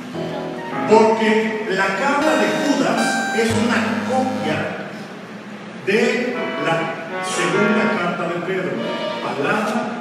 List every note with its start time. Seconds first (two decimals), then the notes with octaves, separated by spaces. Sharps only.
0.13 E2 B2 E3
0.58 A#5
0.72 D#2 C3 G#4
0.90 F#4 A#4 D#5
2.22 D#4
2.98 G5
3.50 G#2
6.34 G#2 E3 E4 F#4
7.09 F#3
7.30 E3 F3 G3 A3 B3 C#4
7.52 B2 D#3 A#3
8.75 D#4 E4 A#4 B4 D5 D#5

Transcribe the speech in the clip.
Porque la carta de Judas es una copia de la segunda carta de Pedro, palabra